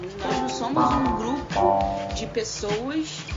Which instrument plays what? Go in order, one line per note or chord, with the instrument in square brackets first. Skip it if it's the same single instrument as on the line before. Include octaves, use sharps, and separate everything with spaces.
[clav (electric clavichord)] F3 C4 F#4 G4 A4
G#2 B2 D3 B3
D#3 F3
G2 C#4 D5 F#5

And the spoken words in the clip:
Nós não somos um grupo de pessoas